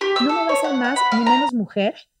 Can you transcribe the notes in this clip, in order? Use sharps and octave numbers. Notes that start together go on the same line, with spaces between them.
G4
E6
A4
C#5
F#5
F#5
B5
F5
A#5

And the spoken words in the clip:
No me va a hacer más ni menos mujer